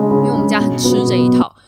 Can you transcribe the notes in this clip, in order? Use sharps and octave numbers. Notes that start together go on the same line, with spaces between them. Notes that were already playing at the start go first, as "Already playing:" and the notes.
Already playing: C#3 G#3 D4
C#3
G#3 D4
B2
F#3 B3 F#4
B2